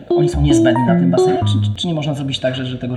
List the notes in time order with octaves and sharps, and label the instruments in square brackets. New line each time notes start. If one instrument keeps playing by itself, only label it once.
[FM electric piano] F4
C#2
E4
A#5
F3
F#4
G#2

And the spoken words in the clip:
oni są niezbędni na tym basenie, czy, czy nie można zrobić tak, że, że tego